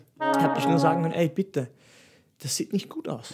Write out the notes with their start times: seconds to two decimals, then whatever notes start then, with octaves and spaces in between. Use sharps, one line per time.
0.21 C#3 D#4
0.34 C#4
0.47 D#4
0.54 A#3
0.60 C#3 C#4
0.80 C#4